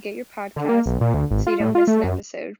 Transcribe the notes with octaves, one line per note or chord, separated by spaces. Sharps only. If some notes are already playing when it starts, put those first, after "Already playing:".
D3
A#3
B1
A#2
D2
G#1
F4
A2
F4
A3
F#2